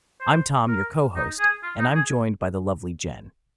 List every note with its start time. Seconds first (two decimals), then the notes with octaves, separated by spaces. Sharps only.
0.20 C5
0.68 A#4
1.16 D#4
1.39 G#4
1.63 F4
1.79 D#4
1.95 G#4